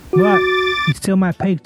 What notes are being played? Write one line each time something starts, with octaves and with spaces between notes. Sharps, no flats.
F#4 D6 A6